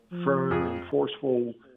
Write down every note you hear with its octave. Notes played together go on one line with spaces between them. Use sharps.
F3
F2 G#4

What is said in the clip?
firm and forceful